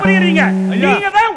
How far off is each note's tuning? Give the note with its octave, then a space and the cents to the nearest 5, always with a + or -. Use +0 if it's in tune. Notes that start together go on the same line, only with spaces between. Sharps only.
F#3 +40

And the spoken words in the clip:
புரியுறீங்க. நீங்க தான்